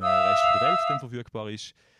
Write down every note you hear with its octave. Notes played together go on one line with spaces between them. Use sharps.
E5 F5 D#6 E6